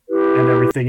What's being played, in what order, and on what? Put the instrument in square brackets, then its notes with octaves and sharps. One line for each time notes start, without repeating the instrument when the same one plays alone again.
[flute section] E4 G4 B4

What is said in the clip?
and everything.